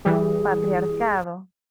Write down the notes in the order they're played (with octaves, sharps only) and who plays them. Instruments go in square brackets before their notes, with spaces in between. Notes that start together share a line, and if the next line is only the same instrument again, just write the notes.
[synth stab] E3 G3 [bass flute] G#4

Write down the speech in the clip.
patriarcado